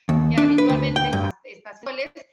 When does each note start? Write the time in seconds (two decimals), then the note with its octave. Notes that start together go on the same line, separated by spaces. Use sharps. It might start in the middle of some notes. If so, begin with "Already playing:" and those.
0.09 D#2
0.38 D4
0.58 B4
0.69 D2
0.96 G5
1.13 G2